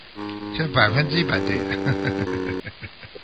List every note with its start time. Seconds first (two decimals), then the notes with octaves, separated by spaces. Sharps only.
0.17 G#2
0.40 G#2
0.63 F#2
0.86 F2
1.10 F#2
1.32 G2
2.26 F#2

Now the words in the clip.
这百分之一百对的。